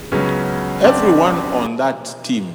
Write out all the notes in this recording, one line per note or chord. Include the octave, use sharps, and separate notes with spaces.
C#2 C#3 F#3 B3 C#4
C4 D4